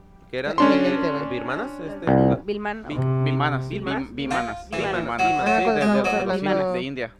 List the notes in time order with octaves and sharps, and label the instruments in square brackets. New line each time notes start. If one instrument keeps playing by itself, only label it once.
[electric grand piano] C#4 D4 C6
[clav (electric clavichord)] C2
[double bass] C3
[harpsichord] F4
E3
F#3
F#3
G#3
F#3